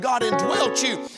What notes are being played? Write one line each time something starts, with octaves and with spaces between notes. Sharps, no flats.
F#4
C#4
B3
A4
C#5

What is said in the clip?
God indwelt you.